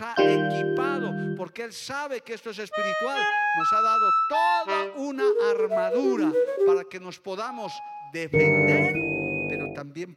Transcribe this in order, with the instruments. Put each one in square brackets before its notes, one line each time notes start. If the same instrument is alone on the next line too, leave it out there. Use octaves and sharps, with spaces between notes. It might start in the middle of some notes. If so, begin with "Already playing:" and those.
[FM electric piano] D#3 G3 F4 G6
[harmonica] D#5
G#4
G#5
E6
A5
G3
[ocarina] G#4
A#4
A4
E5
B4
G4
D#4
B4
C#5
G4
[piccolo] G#5
[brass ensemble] F#1 G2 D3 [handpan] D#3 A#4 [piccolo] C#7
[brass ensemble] G1 [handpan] E4 [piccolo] D#7